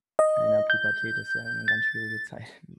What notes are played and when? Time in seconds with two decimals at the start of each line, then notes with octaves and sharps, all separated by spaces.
0.19 D#5
0.70 G6
1.68 A6